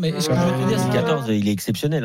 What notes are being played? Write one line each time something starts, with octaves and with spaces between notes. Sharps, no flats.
D3
D#3
F3
F#3
F#3
F#3
G#3
A#3